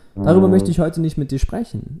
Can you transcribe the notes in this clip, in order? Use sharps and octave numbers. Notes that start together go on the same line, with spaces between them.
G2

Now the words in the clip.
Darüber möchte ich heute nicht mit dir sprechen.